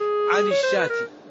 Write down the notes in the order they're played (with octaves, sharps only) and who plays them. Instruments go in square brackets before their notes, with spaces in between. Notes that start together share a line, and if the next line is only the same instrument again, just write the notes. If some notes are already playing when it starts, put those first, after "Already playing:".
Already playing: [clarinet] G#4
C#5
C5
B4
A#4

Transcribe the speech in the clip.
عن الشاة.